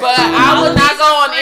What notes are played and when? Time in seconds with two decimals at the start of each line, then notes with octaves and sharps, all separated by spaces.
0.17 D2 E4
0.38 C3
0.58 E3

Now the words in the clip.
but of I all would not go on free.